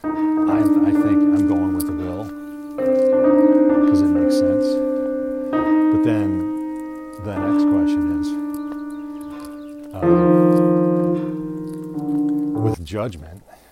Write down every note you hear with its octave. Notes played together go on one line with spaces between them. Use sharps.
D#4
D#4
D4
D4
C4
D4
D#4
D4
C4
D#4
D4
F3
D#3
D3
A2